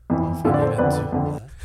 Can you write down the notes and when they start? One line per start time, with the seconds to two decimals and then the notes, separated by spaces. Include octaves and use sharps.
0.10 F2 E3
0.45 F2 D3 F4 A4
0.54 D5
0.61 A4 C5
0.78 F2 D3 B4 D5
1.12 F2 D3